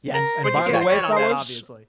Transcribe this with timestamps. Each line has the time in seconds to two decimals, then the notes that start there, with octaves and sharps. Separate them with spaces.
0.15 A#4
0.44 C5
0.73 C#5
0.81 C5
0.89 C#5
1.12 A#4
1.17 C5